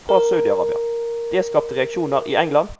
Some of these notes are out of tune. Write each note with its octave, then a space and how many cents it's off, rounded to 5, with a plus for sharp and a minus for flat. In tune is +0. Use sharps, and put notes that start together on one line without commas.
A#4 +0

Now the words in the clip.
fra Saudi-Arabia. Det skapte reaksjoner i England